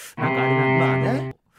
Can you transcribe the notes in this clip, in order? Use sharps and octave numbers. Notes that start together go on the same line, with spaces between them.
C3